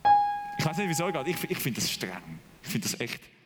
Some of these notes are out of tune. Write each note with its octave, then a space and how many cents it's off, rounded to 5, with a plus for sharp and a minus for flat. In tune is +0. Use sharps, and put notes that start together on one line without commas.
G#5 -20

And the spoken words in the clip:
Ich weiß nicht, wieso geht. Ich, ich finde das streng. Ich finde das echt